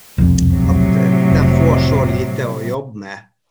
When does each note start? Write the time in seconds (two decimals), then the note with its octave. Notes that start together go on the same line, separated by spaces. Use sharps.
0.18 E1 C2 F2
0.51 A2 C3 F#3
1.31 F1